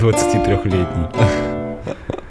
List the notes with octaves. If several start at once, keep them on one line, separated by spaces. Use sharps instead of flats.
D4 F4
D#2 G#2 C3 E5
B2 A3 D4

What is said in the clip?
23-летний.